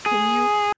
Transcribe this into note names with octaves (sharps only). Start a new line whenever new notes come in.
G#4